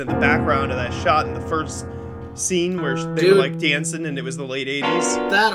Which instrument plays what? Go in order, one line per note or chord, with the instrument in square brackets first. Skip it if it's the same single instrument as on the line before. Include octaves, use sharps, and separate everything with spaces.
[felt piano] E1 C2 F#2 A#3 C4
[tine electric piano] E3
B3 C#4 D4 F4 F#4 A#4